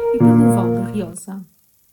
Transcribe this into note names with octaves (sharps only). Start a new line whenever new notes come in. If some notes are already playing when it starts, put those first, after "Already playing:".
Already playing: A#4
A#2